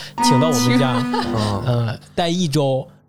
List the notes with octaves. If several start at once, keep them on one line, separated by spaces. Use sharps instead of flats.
B3 A#5
C#2